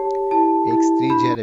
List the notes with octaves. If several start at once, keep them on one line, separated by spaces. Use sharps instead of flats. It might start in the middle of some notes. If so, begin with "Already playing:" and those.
Already playing: G4 C#5 A5
E4 A5
E4
D4 B5